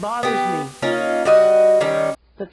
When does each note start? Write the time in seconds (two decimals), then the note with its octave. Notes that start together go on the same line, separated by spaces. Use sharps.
0.23 B3 G4
0.82 A#3 C#4 D#4 F4
1.25 G3 F#4 D#5
1.81 D#3 G3 C#4